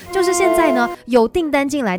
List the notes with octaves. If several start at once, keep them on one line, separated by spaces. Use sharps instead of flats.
F4
A3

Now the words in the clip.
就是现在呢，有订单进来。